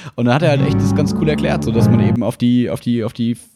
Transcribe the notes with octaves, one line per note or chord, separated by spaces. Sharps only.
G#1 A2 F#3 G3 C#4
D2
C#2 G2 A#2 F3 G#3 A3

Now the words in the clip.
Und dann hat er halt Mhm. echt das ganz cool erklärt, so dass man eben auf die, auf die, auf die